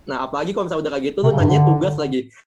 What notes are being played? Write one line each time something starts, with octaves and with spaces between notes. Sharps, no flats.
C3
C#3
G2
D3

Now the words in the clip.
Nah apalagi kalau misalnya udah kayak gitu lu nanya tugas lagi